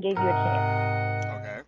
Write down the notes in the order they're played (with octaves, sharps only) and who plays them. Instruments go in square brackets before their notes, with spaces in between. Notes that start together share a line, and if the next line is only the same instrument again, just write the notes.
[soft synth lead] G#2 [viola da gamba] C3 D#5 [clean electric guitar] A#4 [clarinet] F#5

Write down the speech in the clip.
gave you a chance. Okay.